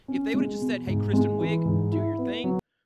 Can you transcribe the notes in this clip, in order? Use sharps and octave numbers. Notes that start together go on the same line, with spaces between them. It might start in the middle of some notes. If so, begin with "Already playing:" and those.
C#4
G#3
B2
G#2
G#3
E3
G#2
E4
B3
F#3